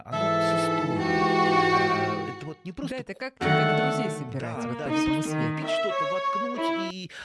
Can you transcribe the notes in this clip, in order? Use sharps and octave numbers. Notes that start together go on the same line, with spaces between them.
G#2 E3 A4 E5
F#4 G4
D3 D#3 F#3 A3 F#4 A4 F#5
A#3
D#4
D#3
E5
C#5
E4